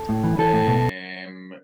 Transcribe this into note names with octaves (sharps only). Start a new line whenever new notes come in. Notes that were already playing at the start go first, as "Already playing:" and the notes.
Already playing: A4
A2
E3
E3 A4
A2
B2